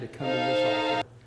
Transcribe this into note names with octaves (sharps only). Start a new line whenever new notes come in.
D#4 A4 C5 F5